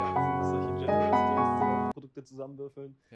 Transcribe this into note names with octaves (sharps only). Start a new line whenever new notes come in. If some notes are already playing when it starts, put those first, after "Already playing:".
Already playing: F#2 G#5 C#6
C#3 F#5 B5
F#2
F#2
G#3 D#5 G#5
B3 F#5 B5
B2 G#5 C#6
G#3 F#5 B5